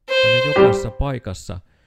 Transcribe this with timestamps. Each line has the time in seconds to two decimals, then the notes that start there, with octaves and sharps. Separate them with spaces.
0.09 C5
0.56 G3 G4